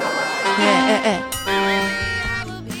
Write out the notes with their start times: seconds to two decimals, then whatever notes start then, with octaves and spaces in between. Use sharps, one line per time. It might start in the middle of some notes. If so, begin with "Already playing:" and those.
Already playing: C5
0.45 G3
0.60 D#4
0.65 C4
1.46 G3 A#4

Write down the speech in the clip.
哎哎哎。